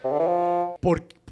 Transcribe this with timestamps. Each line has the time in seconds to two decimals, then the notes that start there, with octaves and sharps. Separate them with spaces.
0.04 C3
0.12 D3
0.19 E3
0.27 F3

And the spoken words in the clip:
¿Por,